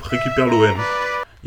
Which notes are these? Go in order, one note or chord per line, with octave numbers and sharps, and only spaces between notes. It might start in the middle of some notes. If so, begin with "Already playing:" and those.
E5
A#5
B4 D5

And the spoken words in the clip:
récupère l'OM, il